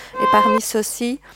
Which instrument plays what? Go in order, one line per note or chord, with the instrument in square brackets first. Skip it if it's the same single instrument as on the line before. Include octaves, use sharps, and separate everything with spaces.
[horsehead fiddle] C5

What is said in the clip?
Et parmi ceux-ci,